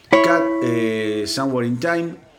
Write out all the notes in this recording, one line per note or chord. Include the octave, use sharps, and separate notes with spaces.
E4 C#5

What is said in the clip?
Cat eh, Somewhere in Time,